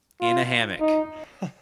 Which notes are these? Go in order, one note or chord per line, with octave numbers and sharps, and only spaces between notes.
F4
D#4